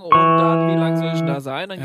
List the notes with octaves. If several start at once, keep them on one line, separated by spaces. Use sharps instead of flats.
E3 C#6